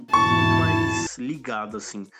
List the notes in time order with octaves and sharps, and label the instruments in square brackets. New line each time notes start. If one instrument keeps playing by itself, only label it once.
[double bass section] E2 G#2 B2 [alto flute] E4 [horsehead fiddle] A5 [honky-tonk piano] C#6